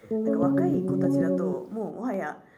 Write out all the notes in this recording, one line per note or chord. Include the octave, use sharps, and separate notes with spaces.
A3
C#4
C#3
F#3
F#3
C#3
C#4
F#3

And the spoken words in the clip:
なんか若い子たちだともうもはや